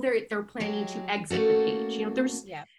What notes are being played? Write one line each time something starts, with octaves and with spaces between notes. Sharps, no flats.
F#3 G#3 G4
A3 A#3 C#4 F#4 A4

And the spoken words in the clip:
they're they're planning to exit the page. You know there's yeah.